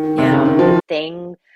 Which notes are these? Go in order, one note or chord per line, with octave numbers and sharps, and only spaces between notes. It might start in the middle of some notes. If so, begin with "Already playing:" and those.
Already playing: D#3
C3
C#3
D#3
F3